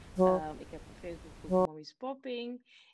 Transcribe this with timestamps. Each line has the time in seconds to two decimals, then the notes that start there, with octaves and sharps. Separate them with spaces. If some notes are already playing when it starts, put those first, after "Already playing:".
0.17 F#3
1.49 F#3